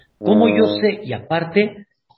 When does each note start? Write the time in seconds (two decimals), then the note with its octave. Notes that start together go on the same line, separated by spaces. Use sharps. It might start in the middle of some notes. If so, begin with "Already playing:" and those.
0.21 G#2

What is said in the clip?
¿cómo yo sé? Y aparte,